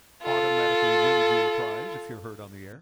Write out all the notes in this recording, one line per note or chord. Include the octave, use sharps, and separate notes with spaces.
F4 A4